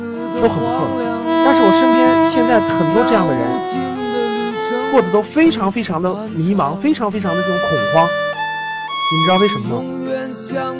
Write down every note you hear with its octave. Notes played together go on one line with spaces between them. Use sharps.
E4
E4
E4
F#4
G#4
A4
D5
A5
C#6